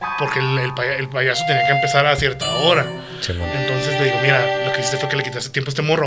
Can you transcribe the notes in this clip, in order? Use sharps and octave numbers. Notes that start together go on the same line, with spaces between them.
G#5 A5 B5 C#6 D#6 G6
F5
C3 E3 F#4 D5
D4 G4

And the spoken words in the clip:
porque el, el, paya- el payaso tenía que empezar a cierta hora. Simón. Entonces le digo, mira, lo que hiciste fue que le quitaste tiempo a este morro.